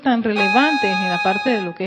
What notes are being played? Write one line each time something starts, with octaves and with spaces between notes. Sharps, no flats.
G#5 D#6